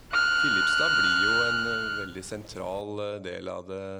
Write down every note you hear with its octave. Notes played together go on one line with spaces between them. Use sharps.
F6 F#6